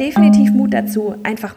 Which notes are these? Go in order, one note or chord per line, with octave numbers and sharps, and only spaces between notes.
G#3